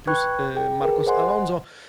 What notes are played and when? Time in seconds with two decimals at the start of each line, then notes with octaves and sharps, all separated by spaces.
0.07 B4 G5 B5 C#6 F#6 G#6
0.55 G#4 G5
0.81 G#4 A#4 B4
1.07 C5 D#5 F#5 G#5 C6